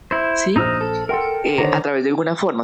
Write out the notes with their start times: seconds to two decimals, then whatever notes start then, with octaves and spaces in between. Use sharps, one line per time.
0.11 E4 C5
0.56 A#1 D#4 C5 A#5 E6 F6
0.81 A4
1.09 A4 A#4 F#5 G5 C6
1.58 D3 D#3 C5 C#5 F#5 A#5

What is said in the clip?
¿sí? a través de alguna forma.